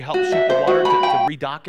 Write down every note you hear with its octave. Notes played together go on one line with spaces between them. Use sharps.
F#4
E5
C5
F#4
B5
G5